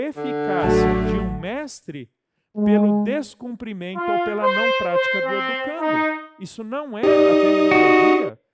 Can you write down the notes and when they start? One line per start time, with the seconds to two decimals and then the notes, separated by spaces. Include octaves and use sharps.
0.17 D3
0.63 A1 F#3 A3 F#5 A5
2.56 G#3
3.95 F4
4.41 C5
4.91 C5
5.24 C4
5.79 D#4
7.03 D#4 G4 D5
7.71 F#4